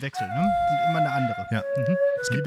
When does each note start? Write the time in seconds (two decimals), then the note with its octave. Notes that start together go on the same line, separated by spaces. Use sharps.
0.15 F#5
0.26 F#5
0.31 F5
1.53 C#5
2.17 B4